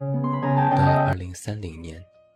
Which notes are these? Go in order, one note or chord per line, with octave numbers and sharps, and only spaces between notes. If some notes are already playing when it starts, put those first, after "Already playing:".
Already playing: C#3
B3
C6
B5
C#3 G#5 A#5
G5 A5
C#3 G5 A5
D#5
E5